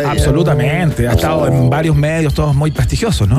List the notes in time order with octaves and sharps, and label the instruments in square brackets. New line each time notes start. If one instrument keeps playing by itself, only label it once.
[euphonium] D3
E2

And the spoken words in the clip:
ella. Absolutamente. Ha estado en varios medios, todos muy prestigiosos, ¿no?